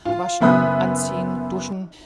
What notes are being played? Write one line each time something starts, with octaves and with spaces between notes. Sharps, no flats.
F4
F#1 B3 E5 B5 D#6 F#6